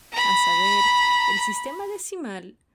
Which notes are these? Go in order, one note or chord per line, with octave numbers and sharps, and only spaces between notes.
A#5 B5